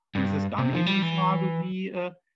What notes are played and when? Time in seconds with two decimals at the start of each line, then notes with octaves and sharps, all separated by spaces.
0.15 G2
0.58 C3
0.73 F3
0.86 G3
1.02 E3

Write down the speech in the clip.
Und es ist dann eben die Frage, wie, äh,